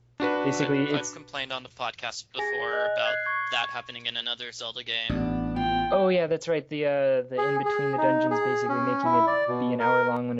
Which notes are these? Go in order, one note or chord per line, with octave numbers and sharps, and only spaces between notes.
D4 F#4 B4
G#4 G#5 A#6
D#5 F#6
F#6 G#6 C7
C#6 G#6
A1 B3 D4
F4 G5
G#4
G#4
D#4
G#4
C#4
E4
D5
B2
A#4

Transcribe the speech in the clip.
Basically, I've, I've complained on the podcast before about that happening in another Zelda game. Oh yeah, that's right. The uh, the in between the dungeons, basically making it be an hour long when